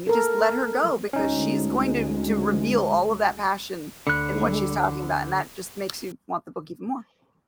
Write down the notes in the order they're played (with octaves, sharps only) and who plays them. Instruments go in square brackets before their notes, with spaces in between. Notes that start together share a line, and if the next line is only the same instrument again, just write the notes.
[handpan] A4 A#4
[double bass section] D2 G#3 [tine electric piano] C#4 D#4
[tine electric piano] D2 B5 C#7 [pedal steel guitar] D3 F#6